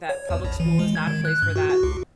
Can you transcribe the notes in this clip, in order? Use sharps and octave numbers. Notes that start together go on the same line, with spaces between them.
C#5
E2
A#1
E3
G#3
G#6
D#3
F#6
G2
F#4
F#4
C#2